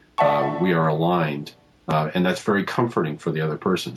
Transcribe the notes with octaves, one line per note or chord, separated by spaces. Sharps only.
D5 E5 F#5 A5 C#6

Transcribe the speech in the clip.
uh, we are aligned, uh, and that's very comforting for the other person.